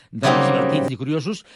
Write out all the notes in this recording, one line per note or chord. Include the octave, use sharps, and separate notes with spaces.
C#3 F#3 G3 A#3 C4 D#4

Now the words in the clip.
noms divertits ni curiosos.